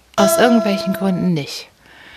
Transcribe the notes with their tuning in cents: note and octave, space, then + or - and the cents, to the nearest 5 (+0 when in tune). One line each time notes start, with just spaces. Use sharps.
E4 +45 E5 +0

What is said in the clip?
aus irgendwelchen Gründen nicht.